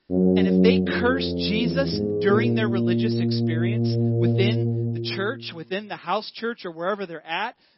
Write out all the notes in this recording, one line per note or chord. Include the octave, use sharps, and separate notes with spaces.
F#2
F#2
F2
E2
G#2
A#2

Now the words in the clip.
and if they curse Jesus during their religious experience within the church, within the house church, or wherever they're at,